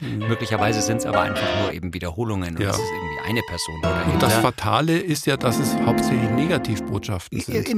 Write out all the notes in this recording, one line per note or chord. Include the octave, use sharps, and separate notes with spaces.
A4 C5 C#5
D2 D3 C4 F#5 E7
A#3 D4 C#5 D#5 F6
F#2 F4 E5
A4 A#5 B5
F2 E3 A#3 F#4 C#5 E5 F6
G3 E4 A#4 F#5 A#5
E2 D#3 A3 A#3 C4 F4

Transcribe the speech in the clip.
Mhm. Möglicherweise sind es aber einfach nur eben Wiederholungen und ja. es ist irgendwie eine Person nur dahinter. Und das Fatale ist ja, dass es hauptsächlich Negativbotschaften sind, Negativ.